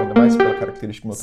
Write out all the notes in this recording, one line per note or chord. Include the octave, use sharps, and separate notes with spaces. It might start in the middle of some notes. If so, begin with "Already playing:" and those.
Already playing: G4
A#3
G4